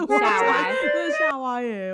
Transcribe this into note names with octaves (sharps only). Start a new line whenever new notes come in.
G#4
A4
A#4
B4
C5
D5
D5
D#5